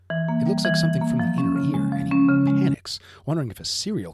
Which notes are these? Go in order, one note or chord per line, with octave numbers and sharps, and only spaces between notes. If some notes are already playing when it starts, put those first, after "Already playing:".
E3
A#3
G3
E3
E3
A#3
F3
C#4
C#3
G#3
F3
C#4
C#3
G#3